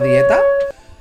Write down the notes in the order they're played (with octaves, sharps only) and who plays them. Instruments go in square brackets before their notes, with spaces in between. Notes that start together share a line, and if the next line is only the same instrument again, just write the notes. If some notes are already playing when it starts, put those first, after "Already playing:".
Already playing: [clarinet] C#5